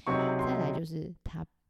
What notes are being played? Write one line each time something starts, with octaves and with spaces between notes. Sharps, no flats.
C#2 C3 F#3 C4 D#4 C#6
C6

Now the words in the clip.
再来就是他，